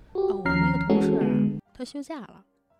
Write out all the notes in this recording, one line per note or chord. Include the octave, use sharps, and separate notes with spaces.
F#4 G4
D#2 F3 C#4 A#5 F6 C7
E3 G#3 C#4 F#4 G#4 A4
D3 G#3 B3